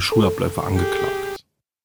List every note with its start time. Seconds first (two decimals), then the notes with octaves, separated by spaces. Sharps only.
0.12 A4
0.74 G4 G#4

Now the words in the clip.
Schulabläufe angeklagt.